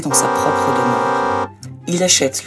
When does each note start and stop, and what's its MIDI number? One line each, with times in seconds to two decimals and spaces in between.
0.10 1.44 59
0.10 1.44 61
0.10 1.44 67
0.10 1.44 70
0.10 1.44 72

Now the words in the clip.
dans sa propre demeure. Il achète